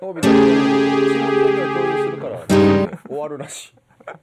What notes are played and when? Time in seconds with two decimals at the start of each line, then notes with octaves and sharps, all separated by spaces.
0.23 C#3 A3 G4 G#4
2.50 G2 C#3 G3 G#3 D#4 G4